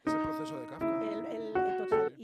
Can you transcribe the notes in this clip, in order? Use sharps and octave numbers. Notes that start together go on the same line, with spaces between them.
D#4
E4
F#4
A4